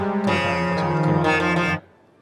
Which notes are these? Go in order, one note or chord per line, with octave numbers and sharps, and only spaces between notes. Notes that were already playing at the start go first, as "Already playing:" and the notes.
Already playing: C3 G3 G#3
C#3 F3
D#3
D#3
F3
F3